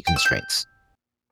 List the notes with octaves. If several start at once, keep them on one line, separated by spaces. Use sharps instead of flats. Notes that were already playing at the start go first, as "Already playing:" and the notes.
G5
E6
G6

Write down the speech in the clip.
constraints.